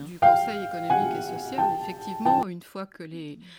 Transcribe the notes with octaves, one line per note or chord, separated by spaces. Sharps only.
F5 G5
F#5 G#5
G5 A5
G5 A5